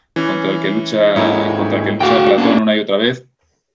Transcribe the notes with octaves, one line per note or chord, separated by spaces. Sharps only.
E3 C#4
G#2 A#3 D#4 E4 C#5
D2 F#4 F5 G5
A#3 C#4 D4 G4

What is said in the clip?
contra el, que lucha, contra el que lucha Platón una y otra vez.